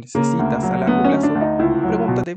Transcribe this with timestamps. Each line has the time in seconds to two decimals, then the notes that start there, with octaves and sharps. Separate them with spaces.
0.15 C#3 A#3
0.39 D2
0.63 F#3
0.87 D2 B3
1.05 C#4
1.11 D2
1.23 D4
1.35 D2
1.41 D#4
1.59 C#2 E4
1.83 F#3
2.08 B2